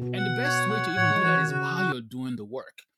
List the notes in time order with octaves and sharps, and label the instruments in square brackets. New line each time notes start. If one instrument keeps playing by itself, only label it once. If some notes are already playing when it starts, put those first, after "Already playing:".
Already playing: [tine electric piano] B2
[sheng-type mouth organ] F#5
C#5
F#5
[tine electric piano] A2 [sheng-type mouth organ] C#5
[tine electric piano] G#3
[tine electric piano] E3 [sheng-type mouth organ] F#4
[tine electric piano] D#3
[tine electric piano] C#3 [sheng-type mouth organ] F#4
[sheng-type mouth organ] F#4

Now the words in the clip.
And the best way to even do that is while you're doing the work.